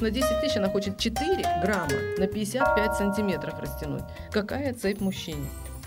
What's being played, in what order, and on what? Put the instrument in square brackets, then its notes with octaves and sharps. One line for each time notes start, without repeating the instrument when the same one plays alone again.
[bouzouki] D#5
G5
F4
D4
G#4
[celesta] D5 D#5 F#5 A#5 C#6 F6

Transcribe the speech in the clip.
на 10 тысяч она хочет 4 грамма на 55 сантиметров растянуть. Какая цепь мужчине?